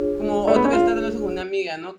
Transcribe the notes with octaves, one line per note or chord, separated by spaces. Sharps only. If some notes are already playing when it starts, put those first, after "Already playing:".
Already playing: D4 F4 G#4 C#5
A3
B3
C#4
F4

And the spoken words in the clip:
como otra vez estar hablando con una amiga, ¿no?